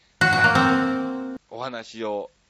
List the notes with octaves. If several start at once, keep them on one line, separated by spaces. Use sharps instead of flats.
F#4
F#4
A#3
C4